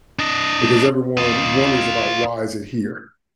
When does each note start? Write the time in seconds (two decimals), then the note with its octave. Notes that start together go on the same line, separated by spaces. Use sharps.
0.19 D4 D#5
1.17 F4 D#5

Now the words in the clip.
because everyone wonders about why is it here.